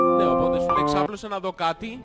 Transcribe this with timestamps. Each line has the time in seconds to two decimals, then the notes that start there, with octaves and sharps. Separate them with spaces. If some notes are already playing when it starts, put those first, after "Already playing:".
Already playing: F3 C4 F4 C5 D6
0.69 D6
0.75 D3 C6